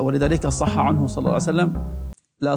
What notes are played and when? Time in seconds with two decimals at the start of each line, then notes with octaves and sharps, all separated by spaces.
0.22 G1 D2
0.44 C2
0.66 F#2 G#3 A3
1.07 G1
1.26 E3 F#3
1.75 C2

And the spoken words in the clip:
ولذلك صح عنه صلى الله عليه وسلم لا